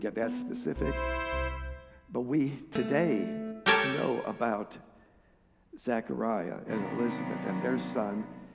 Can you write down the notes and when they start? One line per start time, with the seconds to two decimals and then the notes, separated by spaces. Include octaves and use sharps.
0.23 B3
0.76 B1 E4 C5
1.33 C2
2.75 A3
3.66 G4 A4 A#4 C#5 G5 A5
6.67 C3 D#3 F#3 A#3 B3 D4